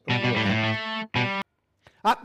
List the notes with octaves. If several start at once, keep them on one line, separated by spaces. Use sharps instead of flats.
B2 G3
B2
A2
G2
A2
A3
B2 G3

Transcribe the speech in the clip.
of worship at